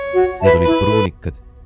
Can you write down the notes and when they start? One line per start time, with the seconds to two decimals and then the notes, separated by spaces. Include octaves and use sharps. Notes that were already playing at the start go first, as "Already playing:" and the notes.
Already playing: C#5
0.14 F#4
0.39 B4 E5 A5
0.65 E4 B4
0.90 A4